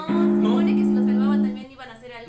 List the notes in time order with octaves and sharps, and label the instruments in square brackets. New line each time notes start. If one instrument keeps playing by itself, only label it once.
[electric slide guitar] G#3 D4 F4